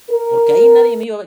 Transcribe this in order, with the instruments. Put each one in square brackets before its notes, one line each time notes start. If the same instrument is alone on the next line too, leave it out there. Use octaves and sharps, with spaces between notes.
[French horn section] A#4